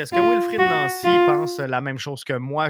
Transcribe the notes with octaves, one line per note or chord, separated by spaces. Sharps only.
F4
F#4
F4